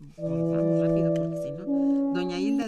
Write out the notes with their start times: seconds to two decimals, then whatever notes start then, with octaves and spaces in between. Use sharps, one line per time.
0.19 E3 D5
1.67 C#4